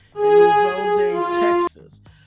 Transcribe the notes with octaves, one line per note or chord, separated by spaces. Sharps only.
G#4
F4